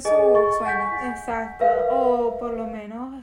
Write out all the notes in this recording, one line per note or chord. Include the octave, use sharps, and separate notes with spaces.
G#4 A4 D#5 G#5
C#6 A6
F#5 G#5 G6 B6
A#4 B4 E5 F5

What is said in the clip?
sus sueños. Exacto, o por lo menos